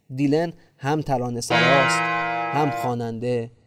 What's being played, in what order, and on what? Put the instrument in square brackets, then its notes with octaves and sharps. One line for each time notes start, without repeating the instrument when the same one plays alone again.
[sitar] A#2 E3